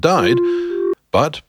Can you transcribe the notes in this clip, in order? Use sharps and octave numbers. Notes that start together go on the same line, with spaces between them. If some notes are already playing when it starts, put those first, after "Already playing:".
F4
G4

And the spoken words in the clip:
died, but